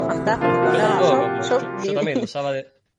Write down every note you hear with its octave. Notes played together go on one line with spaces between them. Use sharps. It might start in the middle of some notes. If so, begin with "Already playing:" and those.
Already playing: D2 C3 E3 E4
C3 F3 A#3 D4 F4
F#4
G4